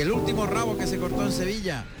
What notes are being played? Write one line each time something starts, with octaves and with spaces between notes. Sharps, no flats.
E2 C3 D#3 G3 A4
G4
F#4
B2 G3 B3 E4
B2 G3 B3
C3 F#3 A3 C4 F#4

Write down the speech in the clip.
el último rabo que se cortó en Sevilla